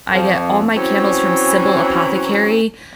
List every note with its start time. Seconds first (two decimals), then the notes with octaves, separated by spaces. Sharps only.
0.12 F2
0.76 E3 F#3 C4 C#4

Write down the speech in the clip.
I get all my candles from Sybil Apothecary.